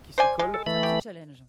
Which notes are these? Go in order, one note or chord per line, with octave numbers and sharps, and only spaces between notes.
C5 D5 G#5
G#3
A4
E3 A3 B5
G4